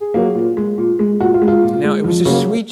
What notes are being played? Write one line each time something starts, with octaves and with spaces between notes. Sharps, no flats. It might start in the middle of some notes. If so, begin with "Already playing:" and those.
Already playing: G#4
F#3 A#3
A#2
G#3
A#2
G#3
A#2 F#4
F4
G#3
F4
A#2
G#3
F2
C#3 F#3 A#3